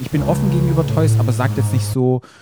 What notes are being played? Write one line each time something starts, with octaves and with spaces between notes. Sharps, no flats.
C#2
A2
G#2